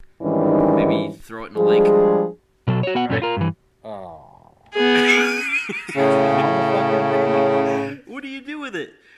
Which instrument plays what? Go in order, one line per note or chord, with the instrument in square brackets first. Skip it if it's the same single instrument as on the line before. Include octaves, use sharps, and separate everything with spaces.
[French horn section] G#2 D#3 E3 G3 C#4 D4
F3 G3 G#3 D4 G#4
[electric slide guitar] B2 F#3 A4
F#4 C#5
B3 F#4 F#5
F#2 A#2 C#4 D4 A4 C#5
F4 A#4
G2 E3
[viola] B3 G#4
[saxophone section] A2 C#3